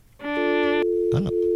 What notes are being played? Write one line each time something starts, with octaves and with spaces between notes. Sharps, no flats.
D4